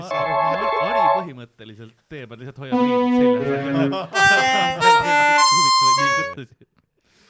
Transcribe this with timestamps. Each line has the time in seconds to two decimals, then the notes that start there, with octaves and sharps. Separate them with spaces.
0.11 C#5 E5 G#5 A5 C6 C#6
2.72 B3
3.39 C#3
4.15 G4
4.37 C4
4.81 A#4
5.00 D4
5.38 C6
5.98 C#5